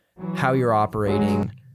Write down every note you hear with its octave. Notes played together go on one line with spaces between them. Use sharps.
E3 F#3
F#3 G#3